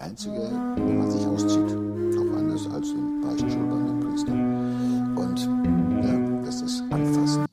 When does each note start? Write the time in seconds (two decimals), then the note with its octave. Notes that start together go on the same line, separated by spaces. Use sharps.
0.18 G#3
0.48 B3
0.77 G#2 C4
1.06 D#4
1.10 D4
1.35 D#4
1.65 F4
1.68 D#4
1.93 F4
2.23 F4
2.28 D#4
2.52 D#4
2.57 D4
3.39 B2
4.27 B2 B3
5.64 F2
5.78 G2
5.91 G#2
6.03 B2
6.91 D3 D4